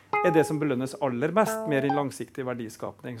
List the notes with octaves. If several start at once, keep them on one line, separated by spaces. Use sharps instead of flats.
G#4
A3
G5